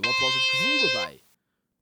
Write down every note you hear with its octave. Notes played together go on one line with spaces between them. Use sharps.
C5